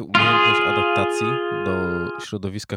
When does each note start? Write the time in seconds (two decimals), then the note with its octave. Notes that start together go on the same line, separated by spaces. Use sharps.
0.15 F4 G#4